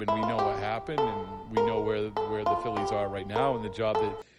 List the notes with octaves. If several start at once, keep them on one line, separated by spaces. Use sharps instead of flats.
E4
F4
G4
A4
A#4
A4
F4
G4
A#4
A4